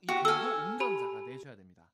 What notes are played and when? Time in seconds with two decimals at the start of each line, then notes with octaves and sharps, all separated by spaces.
0.08 F#4 G4
0.25 A4 G#5 E6 F6
0.80 G4 B5